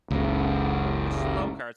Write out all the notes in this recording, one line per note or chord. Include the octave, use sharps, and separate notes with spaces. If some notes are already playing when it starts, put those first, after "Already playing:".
F#1 C#2